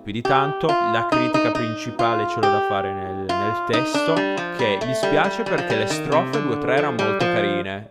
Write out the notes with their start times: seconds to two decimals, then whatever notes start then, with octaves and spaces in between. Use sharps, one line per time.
0.25 G4
0.69 F4
1.12 D#4
1.34 D#4
1.55 D#4
1.99 F4
2.43 G4
3.29 F4
3.73 D#4
3.94 D4
4.16 G3
4.37 F3
4.59 G3
4.81 A3
5.03 G3
5.24 G3
5.46 G3
5.58 F3
5.70 G3
5.90 D#3
6.12 C3
6.33 D3
6.77 F3
6.99 G3
7.20 F3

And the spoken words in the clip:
più di tanto. La critica principale ce l'ho da fare nel, nel testo, che mi spiace perché le strofe 2 o 3 erano molto carine,